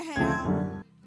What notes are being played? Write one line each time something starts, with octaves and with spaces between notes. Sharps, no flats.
D2 C#3 F3 A3 G#6
G#6
F#2 D3 G3